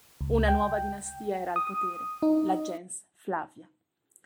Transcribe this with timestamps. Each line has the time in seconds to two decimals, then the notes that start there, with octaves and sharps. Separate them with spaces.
0.21 C#2
0.48 G5
1.56 D#6
2.22 D#4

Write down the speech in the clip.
Una nuova dinastia era al potere, la gens Flavia.